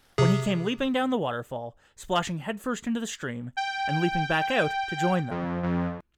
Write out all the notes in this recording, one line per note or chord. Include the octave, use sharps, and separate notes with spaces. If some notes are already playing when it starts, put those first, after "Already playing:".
C3 G#4
G5
F2
F2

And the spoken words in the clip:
when he came leaping down the waterfall, splashing headfirst into the stream, and leaping back out to join them.